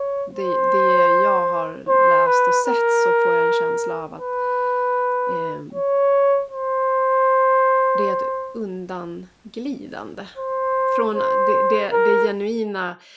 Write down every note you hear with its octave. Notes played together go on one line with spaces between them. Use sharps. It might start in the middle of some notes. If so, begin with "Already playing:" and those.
Already playing: C#5
C5
C5
B4
A#4
B4
C#5
C5
C5
C5
A#4